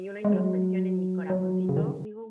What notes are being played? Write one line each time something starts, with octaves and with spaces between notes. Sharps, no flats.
G#3
F#3
F#3
C#3
D#3